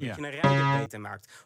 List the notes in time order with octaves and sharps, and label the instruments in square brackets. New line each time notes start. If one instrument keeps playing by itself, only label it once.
[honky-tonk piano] C#3